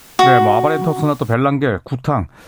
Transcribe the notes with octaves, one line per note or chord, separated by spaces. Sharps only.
F#4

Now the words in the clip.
네, 뭐 아바렌토스나 또 벨랑겔, 구탕